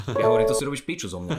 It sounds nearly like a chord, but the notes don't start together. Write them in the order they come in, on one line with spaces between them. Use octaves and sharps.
C#5 D5 A3